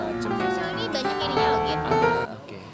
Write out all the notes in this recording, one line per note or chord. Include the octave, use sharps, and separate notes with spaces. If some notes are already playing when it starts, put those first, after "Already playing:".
Already playing: B1 F4
A#2
G#3
G4
F3 F#4
A1
A2
G#3
D3 G4
E1
D2 A4
E1
D#3
E2
A4
C3 A#4